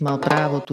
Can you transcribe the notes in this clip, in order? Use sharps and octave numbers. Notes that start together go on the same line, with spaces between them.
C#3
F3
G#3
F#3